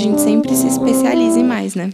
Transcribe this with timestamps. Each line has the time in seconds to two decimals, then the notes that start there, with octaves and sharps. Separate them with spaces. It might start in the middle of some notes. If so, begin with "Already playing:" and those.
Already playing: C3 G3
0.11 D4
0.45 E2 C3 G3 C4
0.79 C4
1.12 A2 G3 E4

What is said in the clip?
gente sempre uhum. se especialize mais, né?